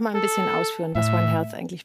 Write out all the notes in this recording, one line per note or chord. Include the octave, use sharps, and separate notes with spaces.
A4
A2 E5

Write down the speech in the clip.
mal ein bisschen ausführen, was One Health eigentlich